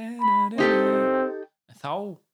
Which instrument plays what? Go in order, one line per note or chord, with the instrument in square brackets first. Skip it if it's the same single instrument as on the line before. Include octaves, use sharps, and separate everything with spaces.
[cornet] B5
[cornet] C4 [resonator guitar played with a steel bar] D#4 G4 A4